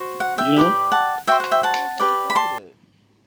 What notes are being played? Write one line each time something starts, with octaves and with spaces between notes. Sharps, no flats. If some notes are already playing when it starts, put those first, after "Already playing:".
Already playing: F#4 C5
F#5
E5 G5
G4 B4 D5
F#5 A5
F#4 C5 E5 G5
F#5
E5 G5
F#5 A5
G4 B4 D5
B5
A5 C6